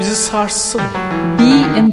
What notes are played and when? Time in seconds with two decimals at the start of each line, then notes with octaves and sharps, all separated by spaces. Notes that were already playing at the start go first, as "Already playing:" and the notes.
Already playing: A3
0.78 G3
0.95 F#3
1.11 E3
1.39 D#3
1.51 D3
1.63 D#3